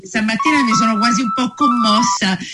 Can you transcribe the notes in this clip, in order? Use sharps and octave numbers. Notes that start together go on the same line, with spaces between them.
C#6
B5
C#6
E6
D6
E6
D6
B5